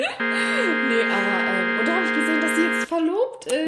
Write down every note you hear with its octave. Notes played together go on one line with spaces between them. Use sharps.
A#3 G#4 C5